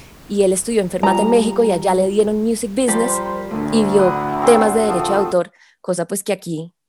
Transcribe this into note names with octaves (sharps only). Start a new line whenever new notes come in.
G3 F4 G4 A#5
F3 G3 G4 A#4 C5
D2 A2 D3
E4 F#5 D#6
C4 G#4 C5
F3 A3 D#6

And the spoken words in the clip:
Y él estudió enfermata en México y allá le dieron music business y vio temas de derecho de autor, cosa pues que aquí